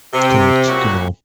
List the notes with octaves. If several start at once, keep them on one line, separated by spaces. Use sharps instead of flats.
C3
A#2 G3 C#4 F#4